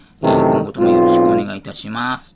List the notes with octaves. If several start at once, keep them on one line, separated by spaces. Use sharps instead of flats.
F#2 C3 D#3 E3 A3
B1 C4 F4